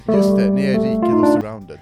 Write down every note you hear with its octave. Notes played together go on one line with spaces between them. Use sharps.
A3
G3
A3
F4
D#4
D4